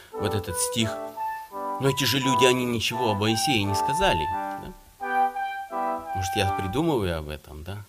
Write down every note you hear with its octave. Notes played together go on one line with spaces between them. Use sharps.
G3 B3 D4 G4 A4
B4
A3 D4 G4 E5
A5
G3 B3 D4 G4 B5
B5
B3 E4 G4 B5
B3 E4 G4 A5
G5
A3 D4 G4 A5
G3 D4 G4
B3 G4 G5
G5
G3 B3 E4 G4 E5
G5
G3 D4 G4